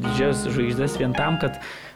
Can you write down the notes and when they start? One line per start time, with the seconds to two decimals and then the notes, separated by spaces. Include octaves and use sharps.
0.04 C#2 D3 G#3
0.82 F3 F#3 A#4
0.94 C2 D5 G7
1.15 F5 G#5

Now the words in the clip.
didžias žvaigždės vien tam, kad